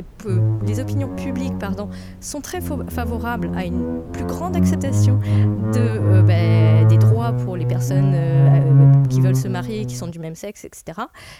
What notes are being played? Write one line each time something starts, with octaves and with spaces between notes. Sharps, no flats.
A2
G#2
F#2
F2
E2
F2
E2
F2
F#2
G#2
G#2
A2
G#2
A2
B2
B2
C#3
C#3
C#3
C3
B2